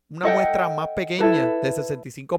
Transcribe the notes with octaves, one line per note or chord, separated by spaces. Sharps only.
A4 D#5 F#5 G5
E4 A4 B4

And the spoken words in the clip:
una muestra más pequeña de 65